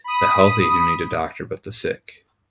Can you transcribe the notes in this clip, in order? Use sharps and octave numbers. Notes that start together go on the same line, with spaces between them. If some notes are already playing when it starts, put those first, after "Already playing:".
B5 D#6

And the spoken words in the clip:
the healthy who need a doctor, but the sick.